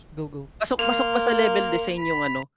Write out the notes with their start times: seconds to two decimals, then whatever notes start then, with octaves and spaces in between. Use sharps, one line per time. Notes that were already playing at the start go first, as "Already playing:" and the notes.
0.79 A#3 C6 F7
1.97 B5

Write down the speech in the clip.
go, go. Pasok, pasok ba sa level design yung ano?